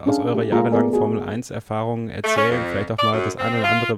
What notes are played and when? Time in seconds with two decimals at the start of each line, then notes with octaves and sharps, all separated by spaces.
0.06 C#4 D4 G#4 F5
0.34 A3 G4
0.52 G#3 A#3 F4 G#4 A#5
0.72 A3 B3 G#4 A#4 D5 G#5
0.93 F#4 G#4
2.24 A3
2.36 C#4
2.49 F2
2.99 D5
3.12 F#2
3.38 C4
3.63 F4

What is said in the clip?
aus eurer jahrelangen Formel-1-Erfahrung erzählen. Vielleicht auch mal das eine oder andere,